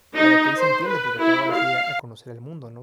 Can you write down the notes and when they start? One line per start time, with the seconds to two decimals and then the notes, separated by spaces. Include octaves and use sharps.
0.16 D#4
0.58 C5
0.87 B4
1.20 E4
1.54 F5